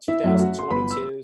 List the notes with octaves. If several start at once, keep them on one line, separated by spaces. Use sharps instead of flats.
E4 E5
F#2 F#3 A3
F#4 F#5
C6
G1 B4 B5
E6